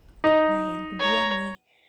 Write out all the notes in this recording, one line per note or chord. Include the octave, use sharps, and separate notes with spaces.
D#4
C#5 A#5